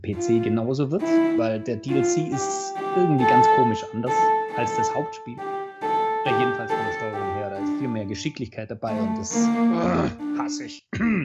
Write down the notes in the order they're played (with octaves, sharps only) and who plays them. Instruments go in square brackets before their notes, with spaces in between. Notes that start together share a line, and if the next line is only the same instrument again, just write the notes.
[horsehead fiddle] F4
E4
F4
G4
G4
A4
A4
A4
G4
A4
G4
A4
G4
D4
A3
A#3
D4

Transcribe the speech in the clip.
PC genauso wird, weil der DLC ist irgendwie ganz komisch anders als das Hauptspiel. Äh, jedenfalls von der Steuerung her. Da ist viel mehr Geschicklichkeit dabei und das äh, hasse ich.